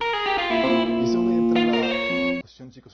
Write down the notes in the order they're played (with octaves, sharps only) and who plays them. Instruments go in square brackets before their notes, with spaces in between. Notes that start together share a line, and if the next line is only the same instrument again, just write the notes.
[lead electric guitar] A#4
G#4
G4
F4
[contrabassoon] A#2 [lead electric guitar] E4
[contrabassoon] C3
A#2
A#2
[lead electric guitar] F4
A#4
C5
C#5
[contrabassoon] F2